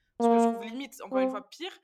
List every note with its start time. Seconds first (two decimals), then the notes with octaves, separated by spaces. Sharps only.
0.20 A#3
1.12 C4